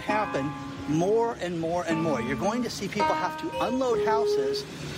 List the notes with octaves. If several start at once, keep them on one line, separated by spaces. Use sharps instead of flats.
C#4 F4 G#5 B5 D6
A3 D5 A5
D#4
C5
G#4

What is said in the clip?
happen more and more and more. You're going to see people have to unload houses